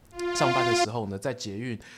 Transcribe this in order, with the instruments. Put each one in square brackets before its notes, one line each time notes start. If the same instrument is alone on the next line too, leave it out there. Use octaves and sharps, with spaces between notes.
[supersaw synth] F4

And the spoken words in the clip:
上班的时候呢，在捷运